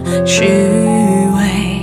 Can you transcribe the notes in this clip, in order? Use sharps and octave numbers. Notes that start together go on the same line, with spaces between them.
C#5
C#5
G#5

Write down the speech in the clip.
虚伪，